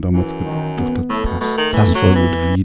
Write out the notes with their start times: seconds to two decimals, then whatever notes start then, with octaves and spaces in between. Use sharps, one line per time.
0.13 F#2 E3
0.46 D#3
0.77 B3
1.09 A2 A3
1.25 B2
1.41 B2 A3
1.57 D#3
1.73 E3 A3
1.95 F#3
2.05 B3
2.15 E3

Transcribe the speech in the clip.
damals gedacht, das passt, Passt voll gut. wie